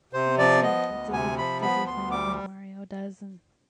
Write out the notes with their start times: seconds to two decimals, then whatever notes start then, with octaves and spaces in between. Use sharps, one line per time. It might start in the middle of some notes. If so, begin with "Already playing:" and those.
0.13 C3 C5
0.38 F3 D5
0.63 B3 D#5
0.88 D2
1.13 C3 G#5
1.37 F3 B5
1.62 B3 B5
1.86 D2 C6
2.11 G3 D6